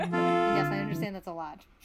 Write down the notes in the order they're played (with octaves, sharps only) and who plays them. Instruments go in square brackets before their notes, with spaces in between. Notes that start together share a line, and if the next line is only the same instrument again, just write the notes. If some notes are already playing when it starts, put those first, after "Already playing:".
Already playing: [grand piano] F3
[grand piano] C4 [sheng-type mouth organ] F4 A4
[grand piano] D3
E3